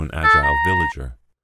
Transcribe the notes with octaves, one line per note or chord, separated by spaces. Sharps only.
A4
A#5